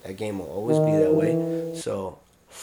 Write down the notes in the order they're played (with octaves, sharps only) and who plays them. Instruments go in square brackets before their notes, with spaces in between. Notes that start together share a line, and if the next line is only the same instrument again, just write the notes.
[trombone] D#3
E3